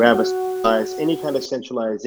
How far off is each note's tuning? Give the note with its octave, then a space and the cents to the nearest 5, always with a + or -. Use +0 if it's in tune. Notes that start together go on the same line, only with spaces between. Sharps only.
F#4 +10 F#5 +0